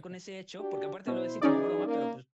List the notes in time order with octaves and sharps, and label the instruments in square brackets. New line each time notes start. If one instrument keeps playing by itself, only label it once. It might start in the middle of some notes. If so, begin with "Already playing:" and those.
[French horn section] D4 F#4 G4
[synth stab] B2 [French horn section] E4 C5
[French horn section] E3 F#3 G#4 [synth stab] C#4 D#4 D5
[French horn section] A#3